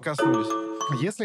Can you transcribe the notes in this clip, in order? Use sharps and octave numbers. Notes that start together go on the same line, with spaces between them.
E4 A4 C#5 D#6
D6
D6
C#6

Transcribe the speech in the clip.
коснулись. Если